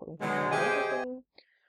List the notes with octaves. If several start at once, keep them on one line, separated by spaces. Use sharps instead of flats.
B2 D3 F#3 G#3
G4 G#4 C5 D#5 E5 G#5